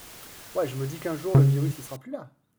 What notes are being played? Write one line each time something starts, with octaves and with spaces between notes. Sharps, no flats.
C#3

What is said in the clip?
Ouais, je me dis qu'un jour, le virus, il sera plus là.